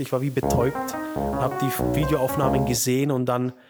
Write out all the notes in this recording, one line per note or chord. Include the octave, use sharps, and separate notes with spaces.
C#2
A#4
C4
D#4
C#2
C#3
F#4
B1
C5
C#4
C#2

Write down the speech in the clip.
Ich war wie betäubt und habe die Videoaufnahmen gesehen und dann